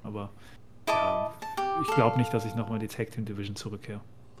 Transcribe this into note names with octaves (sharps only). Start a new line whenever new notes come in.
E4 D#5 A5 D6
A5
G4
A4 F5